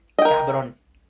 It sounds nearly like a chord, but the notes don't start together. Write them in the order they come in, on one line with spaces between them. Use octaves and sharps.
D#5 G5 A#4